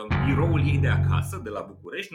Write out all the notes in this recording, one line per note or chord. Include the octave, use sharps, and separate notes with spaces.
F#1 E2 G#2